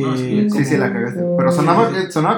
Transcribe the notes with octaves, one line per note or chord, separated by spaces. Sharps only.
G#3
G3
F3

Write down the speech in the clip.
No, Skrillex, Sí, sí, la cagaste. Pero sonaba, Sí, sí. sonaba